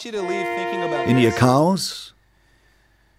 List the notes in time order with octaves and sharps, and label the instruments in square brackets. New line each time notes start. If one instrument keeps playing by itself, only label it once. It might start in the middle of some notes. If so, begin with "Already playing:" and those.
[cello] F4 A#4